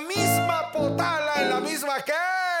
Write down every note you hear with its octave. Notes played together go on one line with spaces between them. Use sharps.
A2 E3 A3 C#4 F5
A2 E3 A3 C#4
F3 G#3 B3 D#4 G4 F#5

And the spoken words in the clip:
misma potala, en la misma que...